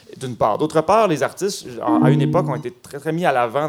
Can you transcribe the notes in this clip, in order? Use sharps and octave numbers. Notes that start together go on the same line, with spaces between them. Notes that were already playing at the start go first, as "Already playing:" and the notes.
D#4
B3
D3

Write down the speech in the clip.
d'une part. D'autre part, les artistes, à à une époque, ont été très, très mis à l'avant